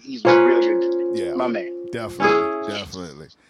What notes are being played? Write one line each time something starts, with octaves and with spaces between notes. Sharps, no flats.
A#3 C#4 F4 B4 C5
C#4 E4 G#4